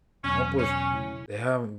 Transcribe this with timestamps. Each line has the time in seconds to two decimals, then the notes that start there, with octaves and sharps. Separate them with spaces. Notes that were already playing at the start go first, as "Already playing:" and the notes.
0.24 E2 B2 F#3 C#4
0.58 C#4
0.93 C#3 A3 E4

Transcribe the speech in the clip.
No, pues, deja,